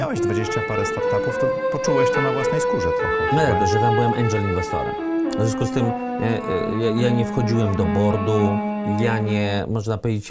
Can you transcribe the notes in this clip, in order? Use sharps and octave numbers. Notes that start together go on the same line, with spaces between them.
F4
A4
A4
B4
C5
B4
A4
B4
A4
G#4
A4
G#4
E4
C4
B3
A3
G#3
A3
G#3
A3
G#3
G#3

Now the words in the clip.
miałeś 20 parę startupów, to poczułeś to na własnej skórze trochę. No jako, że tam byłem angel inwestorem. W związku z tym ja, ja, ja nie wchodziłem do boardu, ja nie, można powiedzieć,